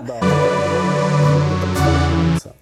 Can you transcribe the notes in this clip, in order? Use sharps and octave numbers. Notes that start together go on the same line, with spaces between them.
F#2 D3 F#3 B4 D5
E2 C#3 E3 D5 F#5